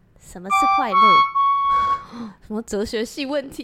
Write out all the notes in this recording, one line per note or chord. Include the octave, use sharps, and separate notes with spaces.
G5 D6
C#6 E6
C#6